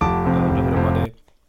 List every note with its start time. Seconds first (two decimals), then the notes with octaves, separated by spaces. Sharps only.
0.01 F1 A5 D6
0.25 F2 C3
0.50 F1
0.74 F2 C3